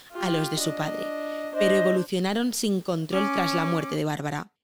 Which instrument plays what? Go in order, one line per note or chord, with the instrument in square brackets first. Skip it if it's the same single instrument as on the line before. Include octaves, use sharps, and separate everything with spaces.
[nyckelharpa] F4 G4
D4 D#5
[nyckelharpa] D4 C5 [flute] D#5
[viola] C#4 D6